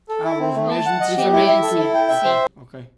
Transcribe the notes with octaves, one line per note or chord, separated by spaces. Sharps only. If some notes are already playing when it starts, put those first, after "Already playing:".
A4
E4
C4
A3
A5
F#5
D#5
G4
E4
E5
A4
E4
G5
E5
C5